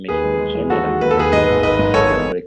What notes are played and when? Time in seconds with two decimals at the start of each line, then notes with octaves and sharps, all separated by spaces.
0.08 D#2 G#4 B4
0.24 G#3
0.39 G#3
0.55 E3
0.70 D#2 F#4 A4
0.86 G#3
1.01 D#2 B4
1.11 A4
1.17 D#2 G#4 B4
1.32 G#2 B4 D#5
1.48 G#1
1.63 G#1 B4 D#5
1.79 G#2
1.94 G#1 A4 C#5